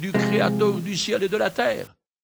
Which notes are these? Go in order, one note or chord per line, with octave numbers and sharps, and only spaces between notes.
C3 F3 G#3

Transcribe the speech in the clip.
du Créateur du ciel et de la terre.